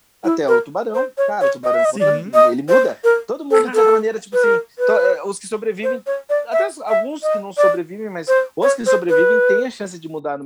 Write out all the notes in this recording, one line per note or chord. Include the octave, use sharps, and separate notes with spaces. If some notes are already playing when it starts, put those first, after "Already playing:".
E4
A#4
C5
C#5
C#5
D#5
E5
D#5
D5
D#5
C5
A#4
A4
A4
B4
A#4
B4
C5
C#5
D5
E5
E5
D#5
D5
C5
C#5
C5
B4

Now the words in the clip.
até o Tubarão. Cara, o Tubarão ele muda. Todo mundo, de certa maneira, tipo assim, to, eh, os que sobrevivem até alguns que não sobrevivem, mas os que sobrevivem têm a chance de mudar no